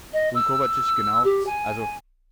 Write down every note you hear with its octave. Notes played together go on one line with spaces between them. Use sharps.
D#5
E6
G4
G#5